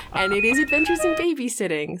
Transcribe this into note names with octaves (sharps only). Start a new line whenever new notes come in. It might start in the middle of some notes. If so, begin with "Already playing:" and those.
F6
D#7
A#6
E7
G#5
D#5